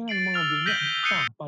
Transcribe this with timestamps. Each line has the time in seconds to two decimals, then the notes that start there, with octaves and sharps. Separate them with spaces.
0.08 A6 C7 D7 F#7
0.34 E6 F6 F7
0.66 G6 A#6 B6 D#7 F#7 G7
1.03 D#6 F#6 G6 C7 C#7 D#7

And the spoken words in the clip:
lah memang mobilnya sampah